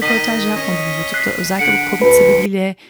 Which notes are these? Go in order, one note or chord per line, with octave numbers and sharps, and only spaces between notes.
D#3 D#5 B6 D#7
C#4 D#5
F#6 B6 C7
D3 F#5 C#7 D7
D2 B4